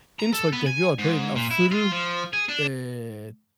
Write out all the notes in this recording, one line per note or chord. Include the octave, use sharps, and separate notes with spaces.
A#5
A4
B3
G#5
G#2
A#2
E4
F4
F3
G#4
D4